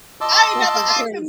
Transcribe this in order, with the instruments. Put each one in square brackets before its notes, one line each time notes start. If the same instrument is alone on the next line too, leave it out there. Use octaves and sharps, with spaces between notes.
[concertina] D#5 A5 C6 D6 E6